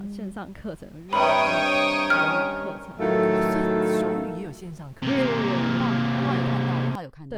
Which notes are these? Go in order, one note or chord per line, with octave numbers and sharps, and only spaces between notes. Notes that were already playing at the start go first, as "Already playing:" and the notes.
G2 C3 D#3 C#5 G5 B5 D#6
D#3 C#4 F6
A2 D#3 F#3 A3 F4 A4
C3 A#3